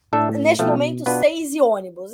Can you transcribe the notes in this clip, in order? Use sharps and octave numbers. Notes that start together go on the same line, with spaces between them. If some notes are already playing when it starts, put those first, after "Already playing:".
A2 A3 D4 A4 E5
B2 F3 A3 C4
B2 B3 D4 F4 B4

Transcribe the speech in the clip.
neste momento, seis e ônibus.